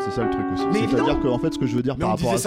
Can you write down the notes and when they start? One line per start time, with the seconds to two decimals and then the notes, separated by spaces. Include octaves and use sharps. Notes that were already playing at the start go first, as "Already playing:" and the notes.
Already playing: G4
0.22 C#4 F#4
0.59 G4
0.98 D4 E4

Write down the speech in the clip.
C'est ça le truc aussi. Mais C'est-à-dire que, en fait, ce que je veux dire Mais par on rapport disait